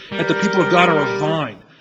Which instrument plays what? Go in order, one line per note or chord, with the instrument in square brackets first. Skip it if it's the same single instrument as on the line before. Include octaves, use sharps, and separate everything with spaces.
[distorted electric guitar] G3 [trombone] A#4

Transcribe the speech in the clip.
That the people of God are a vine.